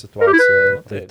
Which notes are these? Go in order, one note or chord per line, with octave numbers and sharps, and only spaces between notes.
A#4
G4
E4
B4